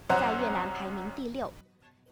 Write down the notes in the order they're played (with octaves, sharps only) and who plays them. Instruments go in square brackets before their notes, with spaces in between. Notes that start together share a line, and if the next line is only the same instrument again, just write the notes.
[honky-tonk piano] C2 F#2 C#4 C5 F#5 A#5